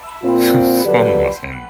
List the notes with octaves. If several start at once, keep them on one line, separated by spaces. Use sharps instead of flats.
A#2 C4 F4
F2 D3 F#3 G4 B4 D5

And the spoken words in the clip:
スパムはせん